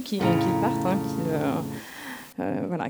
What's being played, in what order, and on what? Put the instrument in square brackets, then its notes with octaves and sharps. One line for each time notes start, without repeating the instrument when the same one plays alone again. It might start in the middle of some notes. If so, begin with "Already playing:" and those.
[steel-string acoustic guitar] F2 A2 C#3 A#5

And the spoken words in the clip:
qu'ils qu'ils partent, hein, qu'ils voilà,